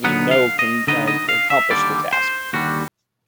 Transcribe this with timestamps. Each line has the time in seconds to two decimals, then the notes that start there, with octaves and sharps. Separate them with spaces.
0.04 D3 F#3 B3 D#4 F#5
0.31 F5
0.59 D#5
0.87 D3 F#3 B3 D#4 D#5
1.08 D#5
1.29 F5
1.50 E5
1.70 D#2 D3 G3 D5
2.13 C5
2.53 D#2 D3 G3 F#4